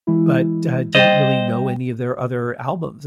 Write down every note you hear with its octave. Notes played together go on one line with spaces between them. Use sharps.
E3 G#3 E4
G3 C5 D#5 G5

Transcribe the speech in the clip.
but uh, didn't really know any of their other albums.